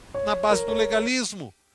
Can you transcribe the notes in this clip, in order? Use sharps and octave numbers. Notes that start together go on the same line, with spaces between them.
C#5
A#4
C#5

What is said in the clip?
na base do legalismo.